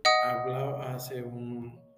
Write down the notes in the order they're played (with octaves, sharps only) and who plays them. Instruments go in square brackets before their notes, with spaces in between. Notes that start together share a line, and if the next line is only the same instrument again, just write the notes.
[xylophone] D#5 F#5 D#6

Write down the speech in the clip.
Hablaba hace un,